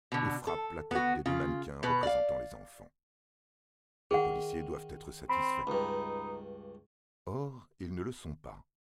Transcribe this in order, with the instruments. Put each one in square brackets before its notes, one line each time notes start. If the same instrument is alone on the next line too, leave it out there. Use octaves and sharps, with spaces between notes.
[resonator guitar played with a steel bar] B2 D3
A4
B3 F#4
C#3 F4
B2 B4
D5 F5
[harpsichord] D#3 [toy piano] G#4 F#5
[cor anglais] C4 [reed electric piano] B5
[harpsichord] C#2 G2 [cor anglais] D#4